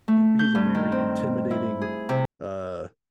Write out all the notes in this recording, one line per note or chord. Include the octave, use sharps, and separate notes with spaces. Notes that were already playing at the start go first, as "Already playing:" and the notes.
A3
G6
G2
D#3
C4
E4
G#4
C3